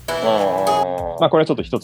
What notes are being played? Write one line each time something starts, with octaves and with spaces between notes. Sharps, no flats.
E3 E4
G#4